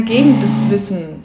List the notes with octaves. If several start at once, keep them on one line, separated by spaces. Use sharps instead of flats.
A2 C#3